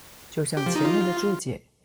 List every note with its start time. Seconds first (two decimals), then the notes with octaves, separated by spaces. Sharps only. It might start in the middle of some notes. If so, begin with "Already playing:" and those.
0.57 G4
0.66 F3
0.75 D#4
0.85 F4